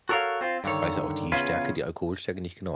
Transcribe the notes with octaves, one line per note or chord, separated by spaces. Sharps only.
F#4 A4 A#4 C#5 F5
C4 F4
G2 D3 D#3 C#5
E2 C#3 C#4 F4 B4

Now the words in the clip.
weiß ja auch die Stärke, die Alkoholstärke nicht genau.